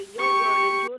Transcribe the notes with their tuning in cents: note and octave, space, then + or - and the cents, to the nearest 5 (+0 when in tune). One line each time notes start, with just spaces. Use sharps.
G4 +0 C#6 +0